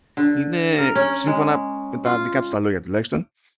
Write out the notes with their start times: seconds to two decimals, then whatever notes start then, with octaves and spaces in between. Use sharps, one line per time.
0.17 D3
0.79 A#4
0.95 C#4
1.27 G#3
2.05 F4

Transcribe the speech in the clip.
είναι σύμφωνα με τα δικά τους τα λόγια τουλάχιστον,